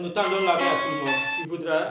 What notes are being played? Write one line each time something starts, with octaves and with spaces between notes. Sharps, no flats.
C6
C#4
A5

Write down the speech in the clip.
nous tendons la main à tout le monde qui voudra